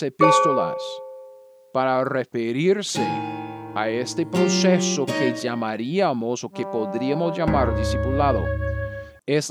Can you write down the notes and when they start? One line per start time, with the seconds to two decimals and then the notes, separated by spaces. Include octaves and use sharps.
0.21 G#4 C5 A5
2.95 D#2 A2 D#3 G#5
4.34 F#3 F4 G4
5.07 A#3 D#4 C#5 D#5
6.51 G3
7.48 D2 G#2 C#5